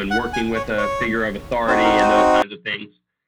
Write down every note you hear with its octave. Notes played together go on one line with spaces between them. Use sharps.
F#5
G#5
C#5
C#5
C4 D#4 F#4 C5
A#4
C5
C#5